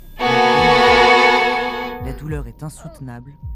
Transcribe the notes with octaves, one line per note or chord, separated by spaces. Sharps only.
A#3 B3 F#4 A4 G#5